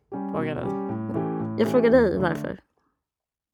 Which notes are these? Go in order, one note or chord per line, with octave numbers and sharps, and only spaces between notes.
G3 C#4 G4
B2
G3 C#4 G4
A2
E3 A3 C#4 G4
A2
E3 A3 C#4 G4
E2
D3 A3